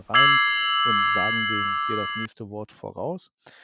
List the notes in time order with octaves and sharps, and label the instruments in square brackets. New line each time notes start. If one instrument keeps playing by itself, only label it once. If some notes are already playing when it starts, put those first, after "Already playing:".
[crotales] D6 E6 G#6 C7 F#7